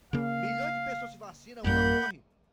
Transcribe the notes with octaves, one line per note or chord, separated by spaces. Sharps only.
C#3 A#3 F5
A1 F#2 G3 A#3 F#5 B5 G6